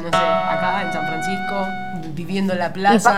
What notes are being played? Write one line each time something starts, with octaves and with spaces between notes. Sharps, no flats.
F#3 E5 F#5